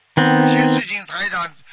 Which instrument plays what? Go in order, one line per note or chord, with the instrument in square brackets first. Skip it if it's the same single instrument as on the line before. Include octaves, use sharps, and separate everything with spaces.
[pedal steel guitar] D#3 B3 C4